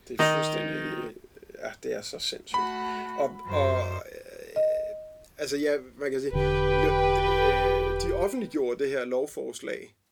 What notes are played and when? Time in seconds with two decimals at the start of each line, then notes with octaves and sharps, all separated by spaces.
0.19 D#3 D#4
2.54 A3 F#4 B5
3.47 F#2 C5
4.56 D#5
6.33 E1 D3 G4 B4 G5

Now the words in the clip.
Det er fuldstændig... øh, Ja, det er så sindssygt. Og, og øh, altså ja, man kan sige, øh, de offentliggjorde det her lovforslag